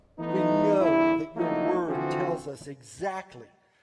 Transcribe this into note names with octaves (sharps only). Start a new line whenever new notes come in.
E3 A3 B3 D#4
E2 G2 D3 E4
F3 F#3 A3 A#3 D#4 E4
D3 E3 F3 C4 F4 F#4